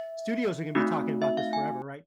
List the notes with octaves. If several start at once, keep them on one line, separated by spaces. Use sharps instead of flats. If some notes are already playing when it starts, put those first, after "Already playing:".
Already playing: E5
A3 C4 D#4 F#4
E5
F5
G#5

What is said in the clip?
Studios are going to be talking about this forever, right?